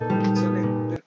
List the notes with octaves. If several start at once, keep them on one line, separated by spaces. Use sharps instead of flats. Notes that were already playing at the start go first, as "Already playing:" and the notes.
Already playing: A#2 B3 D#4 A4
G3
B3
A#2